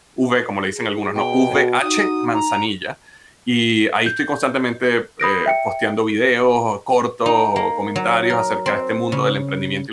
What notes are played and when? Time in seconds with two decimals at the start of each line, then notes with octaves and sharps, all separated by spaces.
0.71 G#4
1.15 B2 G5
1.52 F#4
1.81 D#4 F#4 D#6
2.33 A#5
4.06 G6
5.20 B5 D#6 A#6 D7
5.46 E5 G5 C#7
7.26 D#4
7.56 A#3
7.96 F#3
8.30 A#4
8.66 C4
9.12 C#3